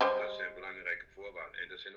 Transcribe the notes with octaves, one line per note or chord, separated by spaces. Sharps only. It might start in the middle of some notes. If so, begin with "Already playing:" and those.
G3 G#3 C5